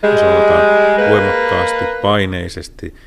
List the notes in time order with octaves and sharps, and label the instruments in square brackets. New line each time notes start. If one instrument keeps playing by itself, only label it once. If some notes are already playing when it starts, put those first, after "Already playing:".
[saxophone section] G3 G#3
A#3 B4